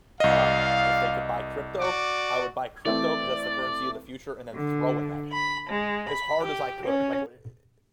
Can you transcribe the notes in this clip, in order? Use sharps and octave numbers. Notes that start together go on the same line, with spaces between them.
C2 D5 D#5 F5
F#4 D5 D6
E3 A3 C4 D5
D3
B5
G#3
B5
G4
C#4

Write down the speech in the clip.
um, if they could buy crypto, I would buy crypto because that's the currency of the future, and then throw it at him as hard as I could. Like,